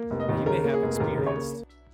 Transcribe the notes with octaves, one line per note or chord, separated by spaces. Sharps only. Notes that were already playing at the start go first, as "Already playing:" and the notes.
Already playing: A#3
F1
D#5
D#2
C#3 A#4
A#3
G#4
F1
G#4
D#2 A#4
C#3
C#5
A#3